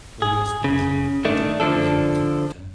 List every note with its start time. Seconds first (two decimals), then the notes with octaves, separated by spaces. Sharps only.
0.22 G#4
0.64 C#3
1.25 D#3 A3 D4
1.60 D3 F3 D4 A4